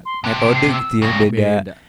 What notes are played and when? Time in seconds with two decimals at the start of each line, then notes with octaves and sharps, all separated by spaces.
0.05 C6
0.24 A2 C3 F#6
0.39 D7
0.54 C7
0.73 E6
1.02 G2 C#3 A#6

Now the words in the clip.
metode gitu ya, beda beda,